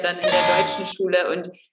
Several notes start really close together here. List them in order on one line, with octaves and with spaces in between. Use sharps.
D#5 C#5 A5